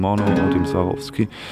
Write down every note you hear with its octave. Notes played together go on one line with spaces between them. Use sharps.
G#2
F2
C#3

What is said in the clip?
Mano oder im Swarovski,